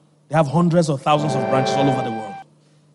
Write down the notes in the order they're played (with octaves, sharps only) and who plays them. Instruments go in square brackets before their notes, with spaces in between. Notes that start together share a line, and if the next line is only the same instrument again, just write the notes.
[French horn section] A2 C3 G3 [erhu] G5